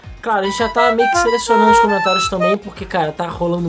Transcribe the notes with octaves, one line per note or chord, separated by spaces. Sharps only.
B5
E5
G5
F4
B5
A#4
A#4
A5
E6
D#5